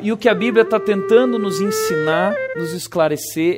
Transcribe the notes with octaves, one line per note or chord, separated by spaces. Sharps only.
A4
G4
F4
G4
A4
A#4
D#5
D5
C5
C5
A#4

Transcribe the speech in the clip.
e o que a Bíblia está tentando nos ensinar, nos esclarecer,